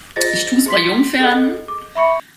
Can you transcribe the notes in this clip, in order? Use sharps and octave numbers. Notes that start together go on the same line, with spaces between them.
F4 G#4 C5 D#5 A6 A#6
G#4 C6 B6
G#4 A4 D#5
D6
E5 B5 C#6 C#7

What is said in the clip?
ich tue es bei Jungpferden